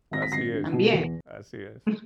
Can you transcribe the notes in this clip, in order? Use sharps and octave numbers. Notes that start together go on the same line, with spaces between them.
G#1 A#6
B6
G#1 A#6 C7
D3
B2
E2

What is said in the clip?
Así es. También. Así es.